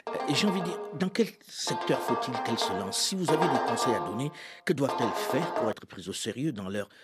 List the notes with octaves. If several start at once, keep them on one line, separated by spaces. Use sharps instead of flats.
A#3
C4
A#3
A#3
G#3
F3
F3
F3
A#3
C4
A#3
A#3
F4 A#4
C4 F4
C4
A#3
F3
F3
F3
G#3
F3
F3
D#3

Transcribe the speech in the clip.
Et j'ai envie de dire, dans quel secteur faut-il qu'elles se lancent? Si vous aviez des conseils à donner, que doivent-elles faire pour être prises au sérieux dans leur